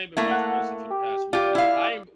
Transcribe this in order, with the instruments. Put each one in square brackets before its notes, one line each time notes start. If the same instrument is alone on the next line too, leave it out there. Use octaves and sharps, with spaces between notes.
[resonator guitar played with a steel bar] A3 A#3 E4
[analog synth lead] F#5
G4
[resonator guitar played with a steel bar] F4 G4 [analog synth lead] D5
[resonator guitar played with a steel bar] E4 F5